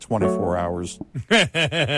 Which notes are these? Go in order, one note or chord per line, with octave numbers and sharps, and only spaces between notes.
F#3 A3 F#4 C#5